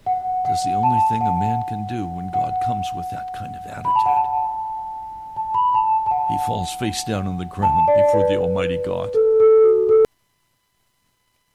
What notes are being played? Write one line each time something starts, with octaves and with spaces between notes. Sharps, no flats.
F#5
F#5
A5
F#5
F#5
B5
A5
F#5
A5
A5
B5
A5
A5
F#5
A5
D5
B4
A4
A4
F#4
A4